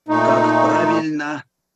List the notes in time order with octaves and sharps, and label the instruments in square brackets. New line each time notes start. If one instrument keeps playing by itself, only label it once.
[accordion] A#2 A3 D#4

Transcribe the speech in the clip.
как правильно